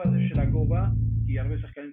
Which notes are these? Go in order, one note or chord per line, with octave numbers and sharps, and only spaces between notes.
C3 F#3
D#1 A1 A2 C3